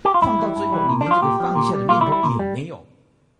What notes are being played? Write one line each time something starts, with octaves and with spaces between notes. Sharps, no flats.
G4
F4
G2 E4
E3 G3
G2
E3 G3
A#2
D4
F3 F4
A#2 G4
F3
A#2
G3
A#2 F4
E4
G3
E4
A#2
G3